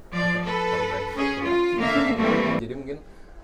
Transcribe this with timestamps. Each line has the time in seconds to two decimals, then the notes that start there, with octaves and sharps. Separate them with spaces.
0.12 F3 D5
0.42 A4 B4
1.14 C#4 G#4
1.43 F4
1.79 D3 A#3 E5 F5
2.18 E3 G3 A3 A#3 C4